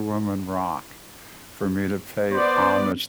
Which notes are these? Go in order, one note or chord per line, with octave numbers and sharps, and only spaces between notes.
B3 C5 D5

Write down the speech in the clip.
Woman Rock for me to pay homage